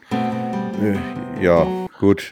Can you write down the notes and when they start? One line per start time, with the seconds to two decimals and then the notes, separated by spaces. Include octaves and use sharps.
0.11 B2 A3 C4
0.32 B2
0.53 G3
0.73 G3
0.95 C3 B3
1.15 C3
1.36 A3
1.57 F#3